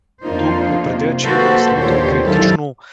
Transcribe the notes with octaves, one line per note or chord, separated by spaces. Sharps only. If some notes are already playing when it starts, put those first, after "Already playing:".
F2 A#3 D4 D#4 F4 C5
C3
A#3 F#4 G4 A4 B4 C5
D#2 A#2 D3 G4 C5 C#5
F#2 D#3 G#3 E4 A4 F5